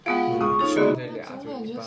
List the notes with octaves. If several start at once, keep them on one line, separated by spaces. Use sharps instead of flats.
G#3 B3 F4 G#4 F#5 G5 D#6 D7
F#4
C#2 C#6 D#6
C#4 D#4 F4 A4
G#3 A#3 B3 F#4 D5